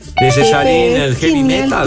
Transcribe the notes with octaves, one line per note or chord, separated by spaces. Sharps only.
F#5
D5
G5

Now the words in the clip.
de Cesarín, Pepe, el heavy genial metal.